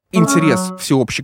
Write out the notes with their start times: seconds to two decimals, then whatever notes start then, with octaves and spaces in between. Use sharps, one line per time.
0.15 A3
0.26 C#4
0.38 F#3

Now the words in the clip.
интерес всеобщий